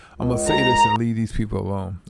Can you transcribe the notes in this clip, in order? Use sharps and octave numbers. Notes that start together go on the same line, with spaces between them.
C#2
A#5